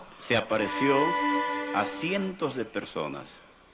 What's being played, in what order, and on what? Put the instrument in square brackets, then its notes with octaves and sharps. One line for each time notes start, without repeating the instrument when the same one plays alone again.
[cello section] D4 B4 [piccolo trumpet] B5